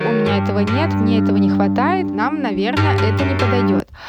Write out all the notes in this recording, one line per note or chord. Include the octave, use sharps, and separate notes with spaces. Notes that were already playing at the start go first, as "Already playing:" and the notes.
Already playing: D#3 F#3
G2
G2
G2
G2
F#2
G2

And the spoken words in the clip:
у меня этого нет, мне этого не хватает», нам, наверное, это не подойдет.